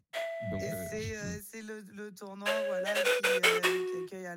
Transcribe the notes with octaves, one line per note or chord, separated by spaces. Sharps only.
E5
C#5
D#5
C#5
B4
B4
A4
F#4